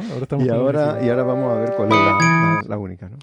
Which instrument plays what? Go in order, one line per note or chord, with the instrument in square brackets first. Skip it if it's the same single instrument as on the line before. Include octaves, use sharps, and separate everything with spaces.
[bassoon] G3
[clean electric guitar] E4 B4 [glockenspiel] B5 D#6 C#7
[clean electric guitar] E3 [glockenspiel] G#6 D7